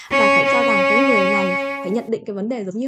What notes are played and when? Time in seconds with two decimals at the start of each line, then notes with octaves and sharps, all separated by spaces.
0.11 C#4
0.45 C#4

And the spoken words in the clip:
và phải cho rằng cái người này phải nhận định cái vấn đề giống như